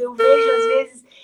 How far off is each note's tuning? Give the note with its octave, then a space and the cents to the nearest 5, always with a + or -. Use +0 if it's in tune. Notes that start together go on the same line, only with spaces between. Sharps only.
A#4 -40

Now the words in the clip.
Eu vejo, às vezes,